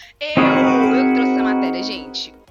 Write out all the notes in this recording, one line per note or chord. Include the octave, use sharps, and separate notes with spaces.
C4 D#4 F#4 G#4 A#4 B4